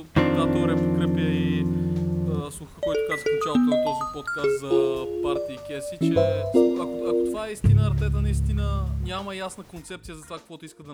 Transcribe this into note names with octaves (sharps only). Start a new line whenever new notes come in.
F2 D#3 F3 C4 D4
D5
A4
B6
A4
D#6
B3
D#5
A5
D#6
F6
G#4
F4 G#4
D5
E3 C#4 E4
G2 B4 C5 E5
C4 F4 A#4 D5
C#2 G#2